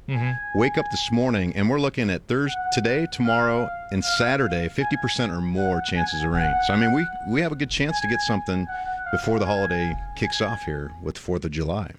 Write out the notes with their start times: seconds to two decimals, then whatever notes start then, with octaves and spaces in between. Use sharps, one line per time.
0.15 G#5
2.48 F#5
3.25 F5
4.03 F5
4.81 G#5
5.57 F#5
5.96 G#5
6.35 F#5
7.90 G#5
8.68 F#5
9.06 F5
9.45 G#5
10.23 G#5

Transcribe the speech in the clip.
Mm-hmm. Wake up this morning and we're looking at Thursday, today, tomorrow, and Saturday, 50% or more chances of rain. So, I mean, we, we have a good chance to get something before the holiday kicks off here with Fourth of July.